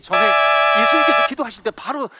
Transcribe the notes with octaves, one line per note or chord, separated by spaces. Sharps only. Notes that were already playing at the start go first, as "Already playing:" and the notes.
D5 E5 G#5